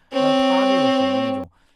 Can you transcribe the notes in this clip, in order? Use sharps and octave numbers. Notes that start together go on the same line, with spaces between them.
C4 C#5